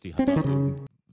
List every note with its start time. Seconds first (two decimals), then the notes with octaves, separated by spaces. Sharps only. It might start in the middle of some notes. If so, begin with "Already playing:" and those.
0.19 C4
0.27 C#4
0.36 D#3
0.45 C#3